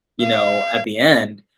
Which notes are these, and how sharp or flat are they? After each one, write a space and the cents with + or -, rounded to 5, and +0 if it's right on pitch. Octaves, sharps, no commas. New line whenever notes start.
F5 -35